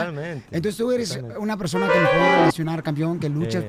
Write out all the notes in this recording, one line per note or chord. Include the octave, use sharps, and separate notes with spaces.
A#4
B4 C5 D5
C#5 G5
C#4 G4 G5 B5
B3 C4 E4 F#4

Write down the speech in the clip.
totalmente, Entonces tú eres totalmente. una persona que nos podemos relacionar, campeón, que luchas Sí.